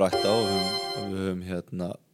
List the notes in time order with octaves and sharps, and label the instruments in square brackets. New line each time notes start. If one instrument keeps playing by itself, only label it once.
[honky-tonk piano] F4 G4 C#5 [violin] C6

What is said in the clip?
rætt á og höfum, við höfum hérna,